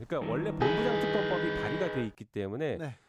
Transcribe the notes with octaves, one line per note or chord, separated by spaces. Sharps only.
G2 D#3 E3
D#4 G#4 B4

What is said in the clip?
그러니까 원래 본부장 특검법이 발의가 돼 있기 때문에 네.